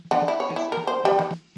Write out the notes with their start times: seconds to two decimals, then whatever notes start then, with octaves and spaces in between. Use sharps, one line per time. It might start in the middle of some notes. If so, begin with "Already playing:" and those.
0.11 D3
0.28 E4
0.40 C#5
0.56 E4
0.72 A#4
0.87 C5
1.05 G3
1.19 D#3